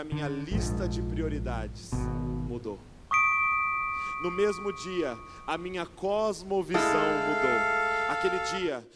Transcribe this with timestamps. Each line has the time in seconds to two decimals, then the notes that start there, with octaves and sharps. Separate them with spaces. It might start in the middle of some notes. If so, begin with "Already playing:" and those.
0.12 D3
0.51 A#1 G#2 F3
1.92 G#1 B2
3.11 C#6 D#6 B6 D7
6.74 G#3 A3 E4 A4 F5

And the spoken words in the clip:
a minha lista de prioridades mudou. No mesmo dia, a minha cosmovisão mudou. Aquele dia